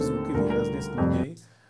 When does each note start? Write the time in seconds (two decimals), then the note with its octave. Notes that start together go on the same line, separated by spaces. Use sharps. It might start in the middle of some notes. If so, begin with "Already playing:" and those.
Already playing: D#2 D3 A3 C4 A4
0.34 D2 D3 G3 A#4
0.50 A#4
0.98 F2 C3 G3